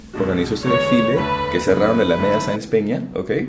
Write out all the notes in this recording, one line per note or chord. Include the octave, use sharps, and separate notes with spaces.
C#2 B2 G#3 D4 F#4
E2 D3 G#3 B3 C#5
E1 D2 D3 A3 D4 B4
F#1 F#2 C#3 G#3 C#4 B4
G#1 F#2 D3 A3 E4